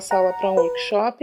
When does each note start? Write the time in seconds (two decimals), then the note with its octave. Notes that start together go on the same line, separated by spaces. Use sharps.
0.11 F#5 A#5
0.57 B4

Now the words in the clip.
sala para um workshop